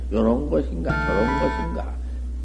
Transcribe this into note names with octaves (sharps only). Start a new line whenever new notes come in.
D3 E3 G#3 A3 F6
B5 G#6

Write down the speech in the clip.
요런 것인가 저런 것인가